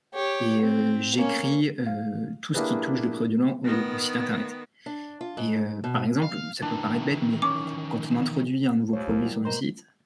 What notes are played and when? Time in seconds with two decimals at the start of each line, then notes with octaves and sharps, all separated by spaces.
0.14 G4 C#5
0.62 C4
1.16 A#3 C#4
1.86 F5
2.54 A#3 D4 E4 G4 G#4 B4
3.64 D#3 B3
4.86 D4
5.21 F4
5.37 G#2
5.84 B2
6.22 F5
6.62 D#3 E3 D4
7.42 C#4 D6
8.93 D#2 C5 C#5
9.07 C2 F#3 G3 E4 A#4
9.23 A#2 F#3 G3
9.45 B2 A#3 C5 A#5 C6